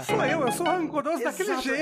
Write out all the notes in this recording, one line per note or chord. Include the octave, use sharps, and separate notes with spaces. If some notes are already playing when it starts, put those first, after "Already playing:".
C#2 C#3 E3 G#4
G#5
F#5
G#5
F#5